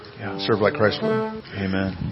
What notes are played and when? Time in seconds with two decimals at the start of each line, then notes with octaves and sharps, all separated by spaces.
0.23 G2
0.62 D3
1.02 A3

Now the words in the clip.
Yeah. serve like Christ would. Amen.